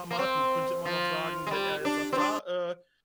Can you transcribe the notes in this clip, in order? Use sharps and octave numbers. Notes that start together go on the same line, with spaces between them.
A#3
C4
F3
G#3
G3
D4
C4
D4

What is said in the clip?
R. Martin könnte immer noch sagen, wenn er jetzt sagt, ja, äh,